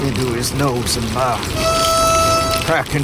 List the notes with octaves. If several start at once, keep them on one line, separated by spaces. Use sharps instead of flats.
E5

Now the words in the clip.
into his nose and mouth, cracking